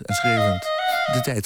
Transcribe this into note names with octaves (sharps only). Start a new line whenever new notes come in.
F5
F5
D#5
D#5
F#5
F5
D#5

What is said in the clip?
en schreeuwend de tijd